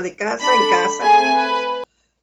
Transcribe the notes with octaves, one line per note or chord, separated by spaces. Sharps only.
D4 A4 B5
A3 C4 G#4 G#5
B4